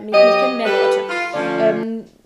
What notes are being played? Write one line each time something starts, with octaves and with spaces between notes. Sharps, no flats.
F#3 B3 G4 D#5
G3 G4 A4 B4
F4
D3 F3 A3 C#4 F4 D5